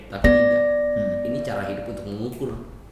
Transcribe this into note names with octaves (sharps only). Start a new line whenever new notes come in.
B3 D5 A#6